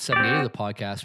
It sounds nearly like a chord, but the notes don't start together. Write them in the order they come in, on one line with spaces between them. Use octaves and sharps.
D5 G4 C4 F#4